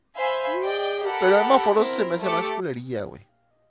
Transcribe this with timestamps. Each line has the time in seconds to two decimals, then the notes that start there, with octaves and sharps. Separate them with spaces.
0.17 C5 E5 F5 G#5 B5 C6
0.63 D5 D#5 G5
1.05 G4 A4 A#4 F#5 B5
1.74 C4 E4 A#4
2.23 A3 G4 A4 D6 C#7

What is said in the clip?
Mm, pero Emma Frost se me hace más culería, güey.